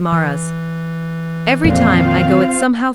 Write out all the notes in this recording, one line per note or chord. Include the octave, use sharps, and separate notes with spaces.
E3
F2 A#2 C4 F4 F5
D#3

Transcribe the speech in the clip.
Mara's. Every time I go it somehow